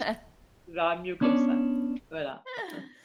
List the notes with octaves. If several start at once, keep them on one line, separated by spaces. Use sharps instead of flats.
B3 C#4 D4 C#5 D5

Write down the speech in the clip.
tu verras mieux comme ça. Voilà.